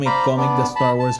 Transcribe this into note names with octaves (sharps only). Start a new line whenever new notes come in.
C5 D5 F5 A#5 B5
B3 D4 D5
A5 B5
A5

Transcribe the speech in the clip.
mi cómic de Star Wars